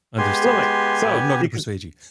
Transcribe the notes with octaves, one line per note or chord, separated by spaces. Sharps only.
G#3 B3 G4 G#5 C6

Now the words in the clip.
Understood. Right. So I'm not going to persuade you.